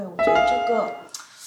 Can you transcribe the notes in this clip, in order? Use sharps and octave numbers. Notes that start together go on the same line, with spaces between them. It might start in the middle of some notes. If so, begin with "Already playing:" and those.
E5
G#4
F5